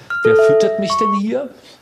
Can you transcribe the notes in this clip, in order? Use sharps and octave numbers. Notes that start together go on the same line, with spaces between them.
F6
A4
E5
C#6